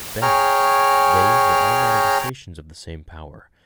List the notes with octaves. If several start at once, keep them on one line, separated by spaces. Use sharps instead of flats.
G#4 C#5 G5 A#5 F6